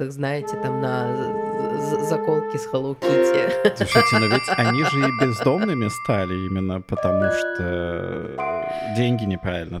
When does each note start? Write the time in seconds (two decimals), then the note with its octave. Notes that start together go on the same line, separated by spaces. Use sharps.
0.41 G#3 A4
3.02 C3 F4 A#4 C#6
3.91 D6 C7 D7
6.95 D5 D#5 D6
7.20 F4 F#6 G#6
8.38 E5 F#5 C6 D#6 D7